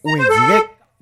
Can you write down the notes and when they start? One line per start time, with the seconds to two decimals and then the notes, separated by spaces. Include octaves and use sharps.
0.07 A#5
0.18 C5
0.29 A4